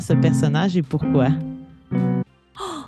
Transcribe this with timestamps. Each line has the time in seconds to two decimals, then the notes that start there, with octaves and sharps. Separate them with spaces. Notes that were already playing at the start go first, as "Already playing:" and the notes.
0.10 C3 D#3 A3 C4
1.00 E2 D#3 A3 C4
1.91 C3 F#3 B3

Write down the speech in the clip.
ce personnage et pourquoi?